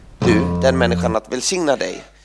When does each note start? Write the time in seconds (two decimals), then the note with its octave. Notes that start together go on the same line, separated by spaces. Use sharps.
0.22 B1 F2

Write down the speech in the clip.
du den människan att välsigna dig.